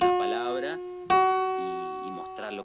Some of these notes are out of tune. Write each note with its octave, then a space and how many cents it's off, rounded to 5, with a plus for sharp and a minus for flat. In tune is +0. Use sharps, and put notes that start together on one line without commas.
F#4 -45
F#4 +25